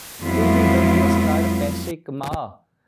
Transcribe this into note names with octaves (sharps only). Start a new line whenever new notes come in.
F2 F#3 G#3 B3 E4 F4